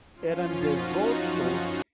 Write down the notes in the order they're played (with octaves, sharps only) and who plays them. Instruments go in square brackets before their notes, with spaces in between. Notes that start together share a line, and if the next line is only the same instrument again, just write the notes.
[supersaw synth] F#2 F3 C#4 F4
D#4 F#4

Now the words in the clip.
eran devotos